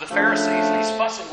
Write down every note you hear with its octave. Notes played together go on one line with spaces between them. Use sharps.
C#3 F3 A3 D4